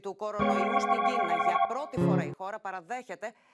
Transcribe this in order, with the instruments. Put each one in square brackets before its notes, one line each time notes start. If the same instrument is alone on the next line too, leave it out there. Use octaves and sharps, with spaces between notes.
[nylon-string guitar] G#3 B3 C#5 [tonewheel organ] F5 G5 C#6
[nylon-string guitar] C#3 F3